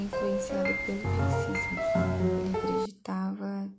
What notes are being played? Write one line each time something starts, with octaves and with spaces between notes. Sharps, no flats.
C5
C#4
C7
F#1
C#3
A#4
C7
E5
F#2
F#3
A4